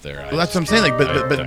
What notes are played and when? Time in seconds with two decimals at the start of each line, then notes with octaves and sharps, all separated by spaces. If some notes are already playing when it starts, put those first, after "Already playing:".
0.16 G#3
0.67 D#4 G4 D5 D6 A#6
1.09 C#3 A4 C5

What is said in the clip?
there. Well, that's what I'm saying. Like, but but but,